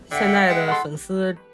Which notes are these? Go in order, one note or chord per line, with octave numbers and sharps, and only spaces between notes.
D3 E5 F#5 G5
G#3
A4 F#5 B5 C6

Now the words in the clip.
现在的粉丝